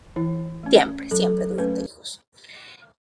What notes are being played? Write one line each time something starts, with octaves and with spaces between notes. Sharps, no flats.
E3 E4
A3 C#4
F#3 A4
A3 C#4 B4